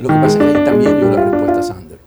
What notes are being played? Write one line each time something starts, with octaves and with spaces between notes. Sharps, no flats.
D#3
G#3
D4
D4
G#3
D4
G3
F4
D4
F4